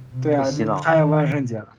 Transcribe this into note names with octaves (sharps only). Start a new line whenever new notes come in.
C3
D3
D#3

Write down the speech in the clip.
对啊，太万圣节了。